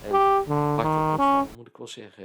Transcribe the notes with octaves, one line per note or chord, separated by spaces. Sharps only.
G4
D3
D#3
C#4